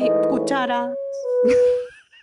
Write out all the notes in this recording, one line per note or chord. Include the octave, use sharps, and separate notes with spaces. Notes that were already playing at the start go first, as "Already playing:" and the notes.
Already playing: G#2 E3 A3 D#5
C#5
B4